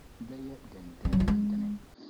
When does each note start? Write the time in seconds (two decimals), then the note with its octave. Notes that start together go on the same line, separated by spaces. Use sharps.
1.05 C4
1.13 F#3
1.20 F4
1.28 G#3